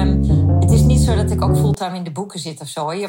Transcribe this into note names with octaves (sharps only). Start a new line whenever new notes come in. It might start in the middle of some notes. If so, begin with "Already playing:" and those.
Already playing: C#2 C#3
F#2 D3 D#3
F3
D2 D3 F3
E2 B2
F2 D3 F#3